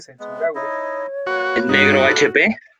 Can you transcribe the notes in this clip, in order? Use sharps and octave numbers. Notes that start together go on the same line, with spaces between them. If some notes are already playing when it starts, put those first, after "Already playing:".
G#3 B3
D#4 E4 C#5 D#5
A#3 F#4 B4
D#4 F#4 F#6
D4 E4 A4 D6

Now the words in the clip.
censura, güey. ¿El negro HP?